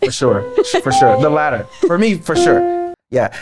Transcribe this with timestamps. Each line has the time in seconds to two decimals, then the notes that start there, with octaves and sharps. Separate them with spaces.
0.27 B4
0.90 G5
1.09 C5
2.35 F4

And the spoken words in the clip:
for sure. For sure. The latter. For me, for sure. Yeah.